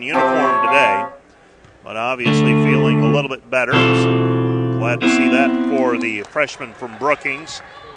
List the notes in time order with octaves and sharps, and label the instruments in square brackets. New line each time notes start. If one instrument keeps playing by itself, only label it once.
[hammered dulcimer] C3 F3 D6 [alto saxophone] C4
[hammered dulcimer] C#5
[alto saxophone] F5
[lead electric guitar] D3 A3
[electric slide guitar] B2 E3 C4 F4 A4
B3 C4 E4